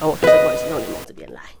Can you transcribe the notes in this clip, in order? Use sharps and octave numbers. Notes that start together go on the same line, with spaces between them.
B4 D#5